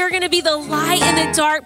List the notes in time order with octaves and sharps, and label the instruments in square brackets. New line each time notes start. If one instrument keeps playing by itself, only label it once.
[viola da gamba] D3 G#3 F4
[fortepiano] E2 [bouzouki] A#4 A5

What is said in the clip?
are going to be the light in the dark